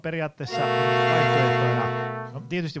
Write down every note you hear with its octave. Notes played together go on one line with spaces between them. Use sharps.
B2 A3 F#4 A#4 F5